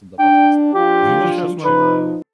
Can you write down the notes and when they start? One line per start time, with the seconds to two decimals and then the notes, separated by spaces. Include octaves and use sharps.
0.19 D4 G5
0.74 F3 D4 F4 G4
1.65 F3 D#4 B4